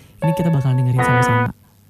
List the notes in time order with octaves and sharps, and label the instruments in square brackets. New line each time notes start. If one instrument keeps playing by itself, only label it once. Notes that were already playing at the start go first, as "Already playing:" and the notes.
[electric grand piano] C#5 A5
[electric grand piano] F2 F#5 A#6 [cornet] B3